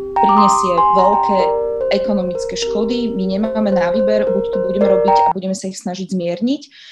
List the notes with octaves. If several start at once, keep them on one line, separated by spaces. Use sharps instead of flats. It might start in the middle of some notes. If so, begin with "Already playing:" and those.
Already playing: C4 G4
G5 A#5
D6
C6 D#6
G#5 C6
A#5
C6
G5 A#5
A#4 D5
C5
C5
A#4
A#4
C4 G4 A#4
C5
C5
C5
A#4
C5
A#4 D5
G5 A#5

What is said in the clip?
prinesie veľké ekonomické škody. My nemáme na výber, buď to budeme robiť a budeme sa ich snažiť zmierniť